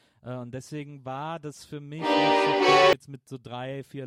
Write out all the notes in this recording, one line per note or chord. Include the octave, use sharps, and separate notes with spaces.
A#3 D4 D#4 G4 B4
F#4 G4 A4 B4 C#5